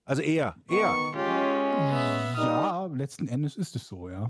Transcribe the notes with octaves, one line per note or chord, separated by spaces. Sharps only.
D#3 B3 C#6 C#7
G#3 C#4 F4 G4
B3 E5
G3 A#3 D#4 D#6 F6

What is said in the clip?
Also er. Er. Ja, letzten Endes ist es so, ja.